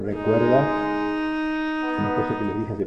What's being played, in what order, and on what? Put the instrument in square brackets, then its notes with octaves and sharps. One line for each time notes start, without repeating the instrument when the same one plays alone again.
[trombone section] G#3 [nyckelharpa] D#4
[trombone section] B3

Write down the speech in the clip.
recuerda una cosa que les dije hace